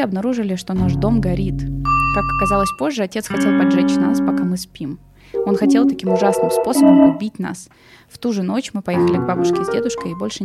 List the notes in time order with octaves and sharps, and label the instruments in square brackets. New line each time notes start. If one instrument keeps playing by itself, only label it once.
[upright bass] G1 C#3
[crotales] D6
[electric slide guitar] G3 C#4
[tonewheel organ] G4 A#4
C#4 F#4
F#4 A#4 B4 E5 A5
C#4 D#4 D#5 E5 A5 B5
[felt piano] F2
B2
F3
G4
A#4
C6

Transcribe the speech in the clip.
обнаружили, что наш дом горит. Как оказалось позже, отец хотел поджечь нас, пока мы спим. Он хотел таким ужасным способом убить нас. В ту же ночь мы поехали к бабушке с дедушкой и больше